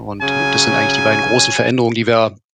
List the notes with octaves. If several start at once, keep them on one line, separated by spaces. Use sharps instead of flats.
C#3 F#3 C#4 G#5